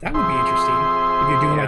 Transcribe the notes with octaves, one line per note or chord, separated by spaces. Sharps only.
F2 G#4 C5 E5 C6